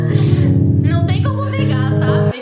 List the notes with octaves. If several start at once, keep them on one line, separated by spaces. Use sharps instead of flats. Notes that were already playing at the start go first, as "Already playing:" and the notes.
Already playing: A#2 D#3
G#2 C#3
F#2 A#2
F#2
G#2
G#2
G#2 C#3
D#3 G#3
D#3 G#3